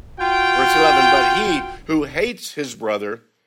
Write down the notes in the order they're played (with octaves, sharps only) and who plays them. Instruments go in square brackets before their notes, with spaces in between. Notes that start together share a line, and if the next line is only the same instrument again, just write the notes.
[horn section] F4 F#4 G5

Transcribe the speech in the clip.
Verse 11, but he who hates his brother